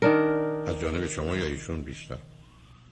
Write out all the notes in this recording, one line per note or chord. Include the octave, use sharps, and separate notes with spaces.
D#3 D4 A#4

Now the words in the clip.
از جانب شما یا ایشون بیشتر؟